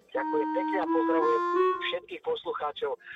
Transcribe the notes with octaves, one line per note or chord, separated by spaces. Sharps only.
D#4
E4
F4
F#4
F4